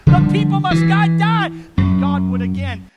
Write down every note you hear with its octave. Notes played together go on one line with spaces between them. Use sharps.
D3 F3 G3
E3
F#2